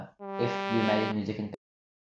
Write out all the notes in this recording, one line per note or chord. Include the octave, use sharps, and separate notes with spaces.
G3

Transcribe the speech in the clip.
if you imagine music in